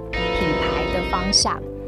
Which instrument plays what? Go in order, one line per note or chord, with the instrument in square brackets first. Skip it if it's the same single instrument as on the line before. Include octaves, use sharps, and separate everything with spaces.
[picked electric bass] G#1 F3 [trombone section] F#2 A#2 D#3 [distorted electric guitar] D#4 [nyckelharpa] A4 B4